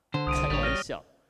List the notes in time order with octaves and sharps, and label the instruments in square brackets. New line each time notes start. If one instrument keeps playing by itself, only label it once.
[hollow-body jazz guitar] D3 [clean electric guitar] C5
[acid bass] C2 [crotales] D#6 D7 D#7
[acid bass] A1 [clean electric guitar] G3 C#5
[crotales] F6 A#6 D#7